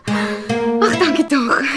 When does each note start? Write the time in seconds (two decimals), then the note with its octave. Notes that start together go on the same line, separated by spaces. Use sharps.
0.08 G#3
0.49 A#3
0.93 E4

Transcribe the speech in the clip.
Ag, dankie tog.